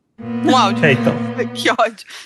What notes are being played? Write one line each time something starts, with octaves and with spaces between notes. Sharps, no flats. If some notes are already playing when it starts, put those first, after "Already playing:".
A#2 B3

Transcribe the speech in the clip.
Um áudio. É, então. que ódio.